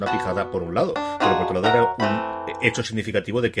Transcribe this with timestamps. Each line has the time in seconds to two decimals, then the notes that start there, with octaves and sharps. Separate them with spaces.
0.06 B3 F#4 A5
0.96 D4
1.20 D4 D#4 F4 F#4 G#4
1.63 F#3 A#4 E5 F#5 A#5
2.00 E3 A3 C4 B5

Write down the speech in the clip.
una pijada por un lado, pero por otro lado era un hecho significativo de que